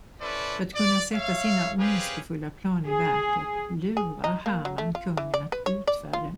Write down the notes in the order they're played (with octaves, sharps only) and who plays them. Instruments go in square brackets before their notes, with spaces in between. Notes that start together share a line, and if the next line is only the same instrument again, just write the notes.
[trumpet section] C#4 E4 A4 B4 C5 D5
D5
C#5 E5 F5
C4 C#4 G4 G#4 B4 F5
[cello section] G#4
[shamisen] G#4
D#4
A#3
F#3
A3
F4
E3
D5
B4
C#5
D5
F4